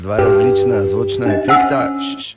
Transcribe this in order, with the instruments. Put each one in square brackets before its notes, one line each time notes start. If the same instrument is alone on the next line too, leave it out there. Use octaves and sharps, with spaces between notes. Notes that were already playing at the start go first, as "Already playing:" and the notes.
[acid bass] G2 [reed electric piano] G4 [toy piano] B4
[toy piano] D4 D#5
[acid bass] C#4 [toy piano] C5 F#5 E6